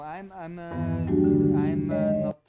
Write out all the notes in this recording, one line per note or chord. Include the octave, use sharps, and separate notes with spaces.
E2 G2 D#3 E3 B3
F#3 G3 A3 D4 F#4 G4
D3 G4
G3 G#3 C#5 D#5
G3